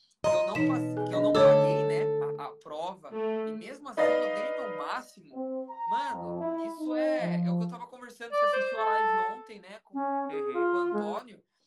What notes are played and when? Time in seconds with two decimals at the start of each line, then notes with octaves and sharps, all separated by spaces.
0.24 D#5 A#5 C6
0.55 B2 E3 D#4 B6 E7
0.97 G#4 G#5
1.13 D#3 D4 D#5
1.35 D3 A3 A4 C#5 D6 E6
3.12 A3
3.97 D#4 B4 D5 D#5 F5
5.34 C4
5.70 A#5
6.11 F2
6.39 E4
6.79 D#4
7.19 F3
8.33 D5
8.53 C5
8.77 A4
9.93 C#4
10.31 G#4
10.53 F4
10.93 G#3